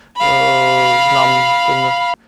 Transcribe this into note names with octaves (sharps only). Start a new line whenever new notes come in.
F5 B5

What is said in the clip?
uh, nám ten